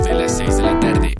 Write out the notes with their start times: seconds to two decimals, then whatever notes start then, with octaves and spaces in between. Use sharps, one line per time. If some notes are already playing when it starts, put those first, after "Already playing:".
Already playing: F#4 A4
0.09 E3 B3 E4
0.28 B2
0.46 G3 B3 D4
0.63 E2 E4
0.82 D3 F#3 A3